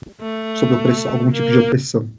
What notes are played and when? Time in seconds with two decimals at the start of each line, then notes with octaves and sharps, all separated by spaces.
0.21 A3
1.32 A#3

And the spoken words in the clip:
sobre opressão, algum tipo de opressão.